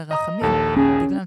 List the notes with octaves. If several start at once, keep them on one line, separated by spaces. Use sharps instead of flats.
D#5 A#5 D#6
A#1 D#2 A4
C#4 G#4